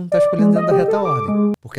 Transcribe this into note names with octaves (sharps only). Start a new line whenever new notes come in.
D5
G#3
D#5
G4
A4
D6
G#3